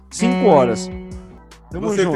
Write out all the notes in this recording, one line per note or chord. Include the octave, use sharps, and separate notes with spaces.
F#3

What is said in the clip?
5 horas. Tamo Você, junto.